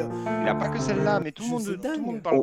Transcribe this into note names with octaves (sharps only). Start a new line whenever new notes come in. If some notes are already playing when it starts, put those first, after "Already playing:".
Already playing: A#2
F3
A3
D2
D2
C3
D#3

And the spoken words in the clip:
euh, Il a pas que celle-là, mais tout le monde, tout monde parle Oh.